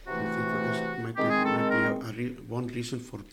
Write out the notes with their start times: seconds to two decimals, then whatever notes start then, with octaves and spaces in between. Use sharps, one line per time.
0.07 C3 E3 A3 F#4
1.15 D#3 G#3 C4 G4
1.29 G#4
1.43 A4
1.57 A4
1.70 A#4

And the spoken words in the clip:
Do you think that this might be might be a, a real, one reason for